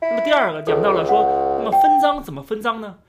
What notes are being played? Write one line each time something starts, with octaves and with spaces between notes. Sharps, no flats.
E4
C#2 A4
F#5
G5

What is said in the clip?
那么第二个讲到了说，那么分赃怎么分赃呢？